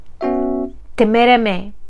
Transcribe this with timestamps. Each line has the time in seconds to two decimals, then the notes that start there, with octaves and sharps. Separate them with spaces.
0.21 B3 C#4 F#4 E5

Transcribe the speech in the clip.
temere me.